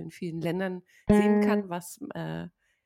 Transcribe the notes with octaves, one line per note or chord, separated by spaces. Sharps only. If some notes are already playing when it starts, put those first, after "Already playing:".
G#3